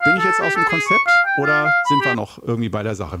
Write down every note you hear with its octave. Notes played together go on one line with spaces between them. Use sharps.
F5
A4
G4
A4
G#4
C#6
F5
G5
F4
F5
B5
G4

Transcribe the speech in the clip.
Bin ich jetzt aus dem Konzept oder sind wir noch irgendwie bei der Sache?